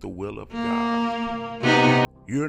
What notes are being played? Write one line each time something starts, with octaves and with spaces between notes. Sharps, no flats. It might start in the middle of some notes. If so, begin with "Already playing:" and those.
A#3
C3 B3 D#4